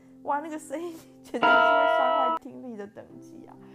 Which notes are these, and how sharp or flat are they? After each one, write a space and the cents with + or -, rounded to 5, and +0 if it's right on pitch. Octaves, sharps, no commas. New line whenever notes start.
E4 -15 A#4 +0 F5 +0